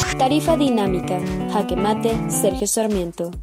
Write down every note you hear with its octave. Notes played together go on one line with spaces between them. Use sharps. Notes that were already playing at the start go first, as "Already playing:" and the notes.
Already playing: F#4
D3
D3
B3
B3
D3
D3
F#3
B3
B3
D3 A3 A4
D3
E3
C4